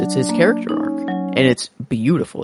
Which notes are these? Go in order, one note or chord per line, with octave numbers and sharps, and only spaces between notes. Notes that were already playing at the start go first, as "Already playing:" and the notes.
Already playing: F#3 D4
A#3
C#4 D#4
F#3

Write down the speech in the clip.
It's his character arc. And it's beautiful.